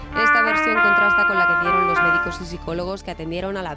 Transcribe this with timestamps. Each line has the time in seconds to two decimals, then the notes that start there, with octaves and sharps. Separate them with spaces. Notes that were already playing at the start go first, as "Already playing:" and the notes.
0.15 D4
0.46 D#4
0.75 F4
1.35 F4
1.65 G4
1.96 F4